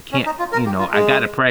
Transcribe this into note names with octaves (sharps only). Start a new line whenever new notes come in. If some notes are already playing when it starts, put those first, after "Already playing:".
C#4
D#4
F4
A#4
G4
F4
G#3